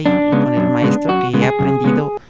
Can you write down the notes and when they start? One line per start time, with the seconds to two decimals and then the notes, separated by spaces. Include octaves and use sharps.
0.06 F#2 D4
0.32 C#3 G#3 B3
0.57 F#2
0.82 C#3 G#3 B3
1.08 F#2 F#4
1.34 C#3 G#3 B3
1.42 G#4
1.59 F#2
1.84 C#3 G#3 B3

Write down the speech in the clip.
y, con el maestro que he aprendido